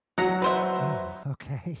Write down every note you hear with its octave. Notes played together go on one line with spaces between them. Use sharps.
F#3 F#5 A#5
B4 C5 E5